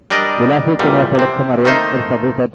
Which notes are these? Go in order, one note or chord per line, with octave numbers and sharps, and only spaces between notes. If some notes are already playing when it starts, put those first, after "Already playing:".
G3 D4 A#4 D5 D#5
E2 A#2 G3
C3 C4
D#3 A3 A#3 D#4 C5